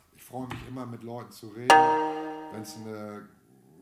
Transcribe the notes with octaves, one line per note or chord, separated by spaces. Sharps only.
D#3